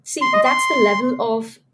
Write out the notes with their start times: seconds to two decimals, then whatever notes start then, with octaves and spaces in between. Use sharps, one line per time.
0.21 C6
0.33 D#5
0.45 C6